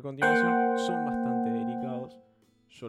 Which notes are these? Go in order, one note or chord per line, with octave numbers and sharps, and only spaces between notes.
A#3 C5 F#5 G5